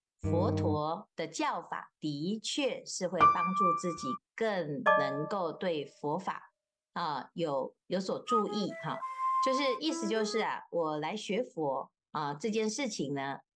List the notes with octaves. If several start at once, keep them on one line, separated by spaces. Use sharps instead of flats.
G2 D#3
D6
D5 D#5 A5 D6
D#6
G#4
E5
C6
E4
G#4